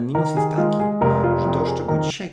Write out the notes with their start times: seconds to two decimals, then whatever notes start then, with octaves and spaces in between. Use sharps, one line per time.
0.15 D#3 A#4
0.37 G#4
0.57 G#3 F4
0.80 G#4
1.01 F1 A#4
1.24 F4
1.45 F2
1.58 A#4
1.67 G#4
1.88 D#3 A#4